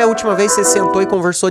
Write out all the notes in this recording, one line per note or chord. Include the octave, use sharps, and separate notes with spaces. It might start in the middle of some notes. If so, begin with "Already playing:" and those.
Already playing: A3 D4 C5 E5
D5 F#5
C5 E5
B4 D5
G3 B3 E4 D5 F#5